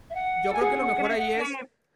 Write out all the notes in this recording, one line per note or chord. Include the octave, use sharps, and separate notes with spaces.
E5
F#5
A4 G#5
G#4 F#5
E5
F#5